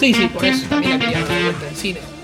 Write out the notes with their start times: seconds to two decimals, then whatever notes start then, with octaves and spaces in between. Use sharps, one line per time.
0.13 A#3
0.43 C4
0.71 D4
0.85 C4
1.00 A#3
1.14 E3
1.30 F3